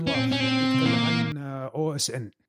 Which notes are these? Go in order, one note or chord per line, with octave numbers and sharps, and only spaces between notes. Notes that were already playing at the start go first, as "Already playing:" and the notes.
C#4
A#2 C4
C#4
C4
C3
A#2 A#3